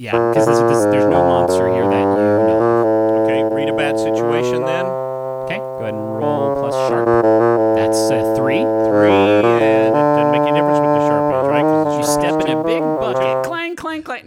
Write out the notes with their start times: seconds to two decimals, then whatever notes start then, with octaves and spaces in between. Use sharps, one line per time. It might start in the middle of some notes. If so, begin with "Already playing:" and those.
0.12 A#2
0.35 A2
0.46 A#2
0.79 G#2
1.10 E2
1.14 F2
1.48 F#2
1.82 G2
2.16 G#2
2.38 A2
2.60 A#2
2.83 A2
3.50 A2
4.18 A#2
4.40 B2
4.63 C3
6.21 D3
6.38 C#3
6.55 C#3
6.72 C3
6.89 A#2
7.06 A#2
7.23 A2
7.40 A#2
7.57 A2
8.91 G#2
9.09 G2
9.26 G#2
9.43 A#2
9.60 A2
9.94 D3
11.32 C3
11.42 C#3
11.52 D3
11.63 D#3
11.85 D3
12.07 D3
12.29 D#3
12.47 D#3
12.64 E3
12.80 D#3
12.97 C3
13.06 B2
13.14 C3